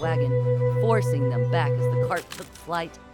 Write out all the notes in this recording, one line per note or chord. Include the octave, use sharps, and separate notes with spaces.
B2 B4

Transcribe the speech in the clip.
wagon, forcing them back as the cart took flight,